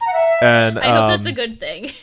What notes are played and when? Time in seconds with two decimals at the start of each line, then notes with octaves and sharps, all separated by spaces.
0.01 A#5
0.07 F#5
0.13 E5